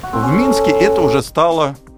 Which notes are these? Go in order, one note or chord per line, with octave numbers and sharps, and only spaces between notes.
F#4
C4
C#4
A4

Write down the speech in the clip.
В Минске это уже стало